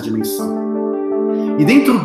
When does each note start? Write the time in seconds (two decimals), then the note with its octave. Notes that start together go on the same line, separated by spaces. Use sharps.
0.02 D4
0.20 G4
0.39 A3
0.56 A3
0.75 D4
0.93 G4
1.11 A3
1.29 A3
1.47 D4
1.65 G4